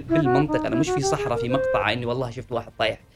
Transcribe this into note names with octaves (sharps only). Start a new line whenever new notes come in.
E4
F#4
D#4
E4
F#4
G4
G#4
A#4
C5